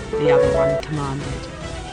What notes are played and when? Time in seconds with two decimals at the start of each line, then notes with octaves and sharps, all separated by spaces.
0.13 A4
0.25 B4
0.37 C#5
0.54 E5